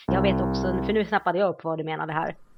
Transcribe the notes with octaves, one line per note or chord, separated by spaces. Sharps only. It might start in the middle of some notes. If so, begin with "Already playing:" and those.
C2